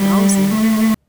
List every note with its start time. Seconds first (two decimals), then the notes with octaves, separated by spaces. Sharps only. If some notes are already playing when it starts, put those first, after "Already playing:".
Already playing: G3
0.51 A3